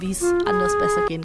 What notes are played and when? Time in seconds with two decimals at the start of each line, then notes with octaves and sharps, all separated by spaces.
0.21 F4
0.45 G#4